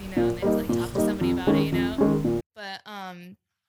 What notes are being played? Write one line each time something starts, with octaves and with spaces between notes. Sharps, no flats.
A#2
G3 A#3 D#4
A#2
G3 A#3 D#4
F2
D#3 G#3 C#4
F2
D#3 G#3 C#4
A#2